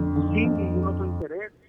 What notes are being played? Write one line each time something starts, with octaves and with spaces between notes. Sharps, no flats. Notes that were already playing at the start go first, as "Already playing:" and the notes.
Already playing: F2 D3
D3
F2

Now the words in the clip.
sin ningún otro interés